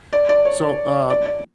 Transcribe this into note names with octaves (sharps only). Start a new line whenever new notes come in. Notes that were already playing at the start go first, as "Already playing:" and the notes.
D5
D5
C#5
D5
D5